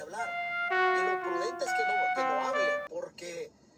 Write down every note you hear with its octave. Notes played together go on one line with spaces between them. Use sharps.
F5
F#4
F4
F#5
C4
D5